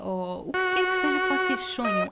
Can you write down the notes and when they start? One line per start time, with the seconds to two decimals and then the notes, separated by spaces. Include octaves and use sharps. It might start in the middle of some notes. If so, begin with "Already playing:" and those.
0.54 F#4
1.85 D#5